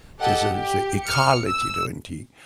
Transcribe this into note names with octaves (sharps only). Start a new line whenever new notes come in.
G4 A4 D#5 F#5
G4
F6 C#7
E6